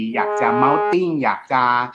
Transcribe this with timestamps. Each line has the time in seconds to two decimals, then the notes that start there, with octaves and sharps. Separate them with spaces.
0.15 G#3